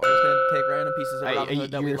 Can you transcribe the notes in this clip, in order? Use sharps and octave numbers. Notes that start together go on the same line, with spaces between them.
C5 E6 F#6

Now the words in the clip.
We're just gonna take random pieces of Robin Hood that you we like.